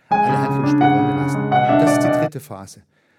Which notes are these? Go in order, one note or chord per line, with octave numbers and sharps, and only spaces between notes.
G#3 G#5
C#3
C#3
D4
C#3 F#5
C#3
C#3
G#3
B2 F#5
D4 E5
B2 D5
B2 D5